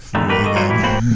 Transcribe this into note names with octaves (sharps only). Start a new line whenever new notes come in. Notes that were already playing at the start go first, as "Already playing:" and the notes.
E2 A#2 D3 D#3 A3
A2 A#3 A#4 B4
A3 D#5
F#3 G3 F4 F#4
F2 E3 E4
A2 A#3 C4 F#4 C5 B5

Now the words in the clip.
Fú, igen.